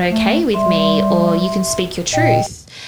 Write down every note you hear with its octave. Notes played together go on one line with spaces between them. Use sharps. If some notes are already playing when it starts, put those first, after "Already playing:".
A3
G3 E5 C6
A#2 D#5 G5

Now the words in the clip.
okay with me, or you can speak your truth.